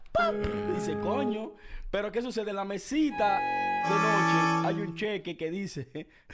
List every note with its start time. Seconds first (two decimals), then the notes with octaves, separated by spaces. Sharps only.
0.19 G#3 G#4
3.11 F#1 G#5 B5
3.84 E3 C#4 A4 D5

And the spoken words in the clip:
Dice, coño. Pero ¿qué sucede? En la mesita de noche hay un cheque que dice